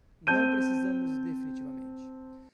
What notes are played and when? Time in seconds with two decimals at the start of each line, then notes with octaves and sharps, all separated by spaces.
0.27 C4 A5 G6 D#7